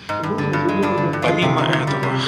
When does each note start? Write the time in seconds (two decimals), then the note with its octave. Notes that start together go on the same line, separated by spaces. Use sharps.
0.09 G#2
0.23 G2
0.38 D3
0.53 G2
0.68 G#3
0.82 G2 D4
0.98 D3
1.13 G2
1.22 F4
1.28 G#3
1.42 C3
1.58 D#3
1.73 C3
1.87 G3
2.03 C3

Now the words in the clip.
Помимо этого,